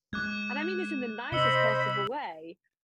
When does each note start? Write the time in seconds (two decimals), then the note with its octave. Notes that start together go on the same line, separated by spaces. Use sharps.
0.13 G#3 D6 F#6 G#6
1.32 C3 C5 D#5 B5 E6 C#7 G7